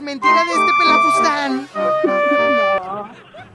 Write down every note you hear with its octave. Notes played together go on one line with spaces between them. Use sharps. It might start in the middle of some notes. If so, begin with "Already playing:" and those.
A3 D#4 G4 C6
A3 D#4 G4 D6
A3 C4 D#4 G4
A#3 D#4 G4
C4 G4
G3 D4 F4 D#5
G3 C4 F4 D5
A#3 D#4 G4